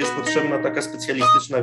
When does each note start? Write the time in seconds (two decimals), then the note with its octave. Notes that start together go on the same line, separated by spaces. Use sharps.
0.01 B3 F#4
0.26 D#4
1.20 B3 D#5 D6 D#6